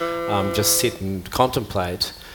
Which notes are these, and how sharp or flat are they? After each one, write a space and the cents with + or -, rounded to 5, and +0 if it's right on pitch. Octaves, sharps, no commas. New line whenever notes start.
E3 +45